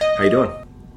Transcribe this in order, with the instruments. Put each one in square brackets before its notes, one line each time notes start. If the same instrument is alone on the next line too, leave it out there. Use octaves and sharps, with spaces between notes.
[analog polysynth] D#5